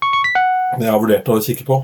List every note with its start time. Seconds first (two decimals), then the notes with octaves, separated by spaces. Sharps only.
0.02 C#6
0.13 C#6
0.24 B6
0.35 F#5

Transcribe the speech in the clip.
jeg har vurdert å kikke på.